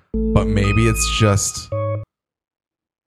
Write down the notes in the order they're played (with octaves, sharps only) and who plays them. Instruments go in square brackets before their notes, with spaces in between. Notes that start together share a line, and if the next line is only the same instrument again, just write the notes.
[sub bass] A1 [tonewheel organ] A3
[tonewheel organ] D#6
[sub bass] G#2 [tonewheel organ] C#5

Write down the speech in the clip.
but maybe it's just